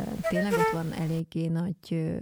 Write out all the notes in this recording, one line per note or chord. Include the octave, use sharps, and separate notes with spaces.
E5
D#5
A#4
A4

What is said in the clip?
tényleg ott van eléggé nagy